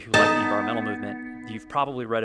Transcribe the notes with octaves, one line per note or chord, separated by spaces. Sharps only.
B3 D#4 A4 D#5 A5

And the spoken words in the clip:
who like the environmental movement, you've probably read